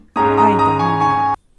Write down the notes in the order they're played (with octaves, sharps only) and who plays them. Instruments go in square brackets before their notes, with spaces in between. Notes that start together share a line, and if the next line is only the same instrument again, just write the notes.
[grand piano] G#2 G#3 C#4 A#5 D#6
A#5 D#6
A#5 D#6
G#5 C#6
G#5 C#6